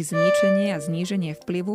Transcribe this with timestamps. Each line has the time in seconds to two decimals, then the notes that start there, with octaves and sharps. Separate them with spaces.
0.14 D5